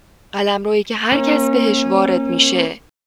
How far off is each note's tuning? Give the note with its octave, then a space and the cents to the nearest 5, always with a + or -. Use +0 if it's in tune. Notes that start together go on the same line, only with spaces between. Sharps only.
A#3 +5 C#4 -35